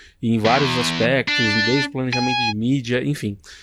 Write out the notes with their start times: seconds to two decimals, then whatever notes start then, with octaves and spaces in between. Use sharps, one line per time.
0.45 E2
1.28 D4
2.13 G#5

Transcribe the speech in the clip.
em vários aspectos, desde o planejamento de mídia, enfim.